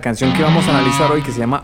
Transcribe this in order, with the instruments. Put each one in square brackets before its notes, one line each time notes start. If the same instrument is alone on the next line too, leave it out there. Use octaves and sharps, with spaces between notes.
[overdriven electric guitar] F2
F#2
E2
F#2
C#3